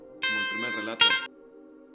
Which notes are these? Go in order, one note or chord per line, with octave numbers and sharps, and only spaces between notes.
C5
A#4
C5